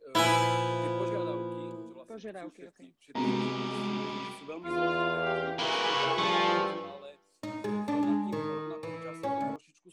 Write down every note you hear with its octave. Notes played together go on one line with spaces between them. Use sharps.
A#2 F3 B3 E4 G#5
F#2 C3 G3 G#3 B3 F#4 A#5
E2 F4 F5
G4
A#3 E4 G#4 B4 C#6
G2 F3 A3
D#4
G#3
D4
G#3
D#3
E3
C#4
D2